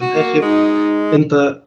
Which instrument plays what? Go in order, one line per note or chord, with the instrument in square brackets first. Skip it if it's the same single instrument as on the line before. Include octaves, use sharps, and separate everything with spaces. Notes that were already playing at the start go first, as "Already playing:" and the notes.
Already playing: [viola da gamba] F#4
[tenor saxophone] A#3
[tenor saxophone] G#3 [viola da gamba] D#4